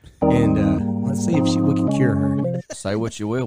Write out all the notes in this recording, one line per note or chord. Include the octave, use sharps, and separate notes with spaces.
D#2 D#3 G3 C4 D#4
G#2 G3 A#3
G#2 F3 C4 D#4
C#3 G#3 C#4
C3 F3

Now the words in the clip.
and uh, let's see if she, we can cure her. say what you will.